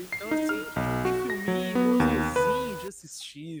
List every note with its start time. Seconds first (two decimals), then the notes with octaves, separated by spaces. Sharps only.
0.13 C7
0.31 D#4
0.49 F6
0.76 B1
1.05 F#4
1.30 A#6
1.48 F#3
1.75 B3
2.00 D#2
2.36 B4